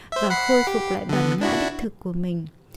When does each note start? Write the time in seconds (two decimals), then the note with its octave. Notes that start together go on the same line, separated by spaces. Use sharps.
0.12 C5 E5
0.30 F#5 B5 C7
0.67 G4
1.09 D3 B3
1.41 D4 E4 F#4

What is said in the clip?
và khôi phục lại bản ngã đích thực của mình.